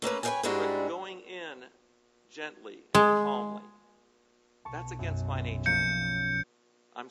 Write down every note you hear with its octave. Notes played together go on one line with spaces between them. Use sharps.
A3 A#3 C#4 B4
B4 C#5 D#5 F5 G5 G#5
G#2 G3 G#3 D4 E4 F#4
G#3
B1 A5 C#6
F#2
F3 A#3 C#4 G6 C#7